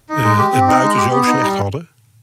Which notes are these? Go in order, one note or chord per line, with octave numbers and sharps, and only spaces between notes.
D#4
G#3
G4
C4
D#4
G#3
G4
B3
D#4
G3